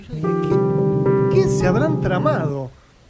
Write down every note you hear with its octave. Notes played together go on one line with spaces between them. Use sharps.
D#3
F3 G4
D3
C3 G3
D#3
D3 G3
C3
C3 G3
B2
C3 G3
D3
F3 G#4
C3
C3 G3
D3
D4
C3